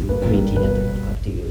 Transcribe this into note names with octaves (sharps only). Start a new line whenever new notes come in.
A#3 B4
G3 A#4
B2 B4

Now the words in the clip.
コミュニティであったりだとか